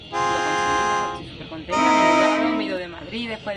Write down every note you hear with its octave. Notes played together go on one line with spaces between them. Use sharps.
C4 F4 G#4
C4 D#4 E4 A#4 D#5